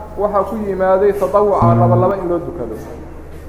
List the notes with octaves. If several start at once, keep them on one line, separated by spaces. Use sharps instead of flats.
A#2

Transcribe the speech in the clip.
waxaa ku yimaaday taطawuca laba laba in loo dukado